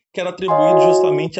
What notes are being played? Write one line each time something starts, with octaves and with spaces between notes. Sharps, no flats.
C#5 D#5 F5 G#5 C6
E4 F#4